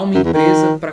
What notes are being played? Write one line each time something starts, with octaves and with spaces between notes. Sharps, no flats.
F#2
E2
D#3